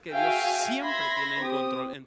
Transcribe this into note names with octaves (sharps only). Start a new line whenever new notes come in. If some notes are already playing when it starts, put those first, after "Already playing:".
F#4 G#4 E5 F5 G5 G#5
E5 B5 C6 G#6 A#6 B6
C4 G4 D#6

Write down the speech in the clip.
que Dios siempre tiene en control en